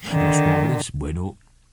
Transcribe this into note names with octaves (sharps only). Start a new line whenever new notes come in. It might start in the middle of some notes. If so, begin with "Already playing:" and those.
D3 D#3